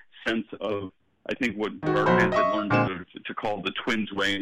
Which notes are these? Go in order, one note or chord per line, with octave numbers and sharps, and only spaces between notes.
D#3 F#4
B1 F3 F#3 F#4 C5 B5
D#5 E5 C#6
A#2 D3 G#3 C4 E7